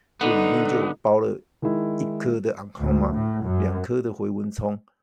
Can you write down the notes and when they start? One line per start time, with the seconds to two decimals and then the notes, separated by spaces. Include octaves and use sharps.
0.21 D3 B3 D#4 A4
1.62 D#3 G#3 D#4 E4
2.79 D2
3.14 A2
3.44 F#2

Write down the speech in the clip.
就里面就包了一颗的安康嘛，两颗的回文聪，